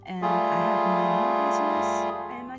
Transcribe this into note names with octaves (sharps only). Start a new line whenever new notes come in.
G3 A3 F4 G#4